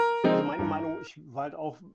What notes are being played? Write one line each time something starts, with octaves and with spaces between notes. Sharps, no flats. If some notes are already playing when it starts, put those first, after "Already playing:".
Already playing: A#4
F3 G#3 C4 D#4
G2